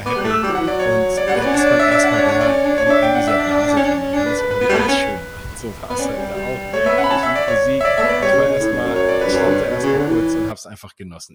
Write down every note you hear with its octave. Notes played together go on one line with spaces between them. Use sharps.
B3 D6
G3 F#6
A3
E6
G3 D6
F#3
E3 F#5
F#3 D5
C#5
D5
G3 F#5
B3
C#4 D5
D4 C#5
D5
E5
E5
F#5
C#5
D4 C#5
D5
C#4
D4
C#5
D4 E5
G5
F#5
E5
D5
C#4
D4
C#4
D4
B4
B4
B4
B3
G3
A3
B3
C#4
B3
C#4 D5
G3
G3
A3 C#5
B3 E5
C#4 F#5
B5
C#4 A5
E5
D5
C#5
E5
D5
A3 E5
B3
D5
G3 C#5
C#3
C#3
A2
G2
F#2
C#5
D5
G2 B4
F#2 C#5
G2
B2
C#3
D3
E3